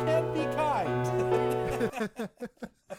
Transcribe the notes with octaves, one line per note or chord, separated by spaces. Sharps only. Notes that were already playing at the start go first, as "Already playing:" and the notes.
Already playing: B2 A4
B4
B3 C#5
B2
F#4
B3 A4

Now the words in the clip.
can be kind.